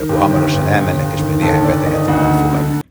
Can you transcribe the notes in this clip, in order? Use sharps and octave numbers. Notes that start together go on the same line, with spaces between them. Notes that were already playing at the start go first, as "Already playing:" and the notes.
Already playing: D#3
G1 G4
G1
G1
G1
G1
D#3
G1 A4
G1 D5
D#3 D#5
D2 F#5
D3
D3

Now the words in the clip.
akkor hamarosan elmennek, és még néhány beteget tudnak fogadni.